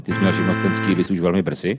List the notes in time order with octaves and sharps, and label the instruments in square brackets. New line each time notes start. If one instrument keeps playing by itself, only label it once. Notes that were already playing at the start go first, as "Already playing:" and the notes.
[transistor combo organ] A2 C4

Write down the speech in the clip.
Ty jsi měl živnostenský list už velmi brzy.